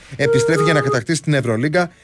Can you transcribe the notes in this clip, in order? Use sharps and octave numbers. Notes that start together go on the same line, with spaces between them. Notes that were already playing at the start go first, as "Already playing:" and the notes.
A#4
G#4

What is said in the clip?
Επιστρέφει για να κατακτήσει την Ευρωλίγκα.